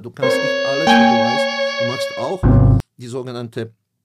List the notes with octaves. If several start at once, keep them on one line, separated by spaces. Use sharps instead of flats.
C4 A#4 C5 C#5
A#3 G5 G#5
G#1 C3 F3 B3 C#4